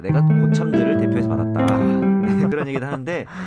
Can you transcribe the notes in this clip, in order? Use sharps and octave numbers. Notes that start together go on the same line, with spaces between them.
D#3
A3
A3
G3 E4
A2
A2
A2
C4
G3
G3
G3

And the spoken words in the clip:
내가 고참들을 대표해서 받았다. 아. 네, 그런 얘기를 하는데